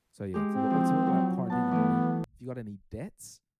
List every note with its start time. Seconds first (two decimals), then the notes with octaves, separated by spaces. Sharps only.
0.34 G#3 G4
0.54 C4
0.70 F3 E4
1.07 F#3
1.50 B3 A5
1.71 E3 A3